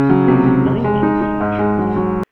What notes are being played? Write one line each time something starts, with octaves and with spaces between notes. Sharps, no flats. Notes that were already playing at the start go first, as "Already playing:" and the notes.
Already playing: C#3
F#3
C3
C3
F1
G#3
D#4
D#4
G#2
G#3
F#3
F#3